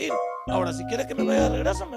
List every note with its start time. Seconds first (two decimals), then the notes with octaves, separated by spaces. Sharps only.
0.09 B4 D5 D#5 F5 C6 C#6
0.47 A1 C4 D#5 F#5 F#6
1.18 A3 F#4
1.36 B1 D#4 A#4 F#5
1.75 A#5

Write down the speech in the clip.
ir. Ahora, si quiere que me vaya de regreso, me